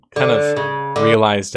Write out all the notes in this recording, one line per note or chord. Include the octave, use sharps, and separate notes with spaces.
D3
C#3
D3